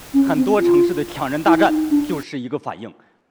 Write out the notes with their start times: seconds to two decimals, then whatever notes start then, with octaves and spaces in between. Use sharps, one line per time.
0.14 C#4
0.36 C4
0.58 F4
1.46 E4
1.69 D#4
1.91 D4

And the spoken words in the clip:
很多城市的抢人大战，就是一个反应。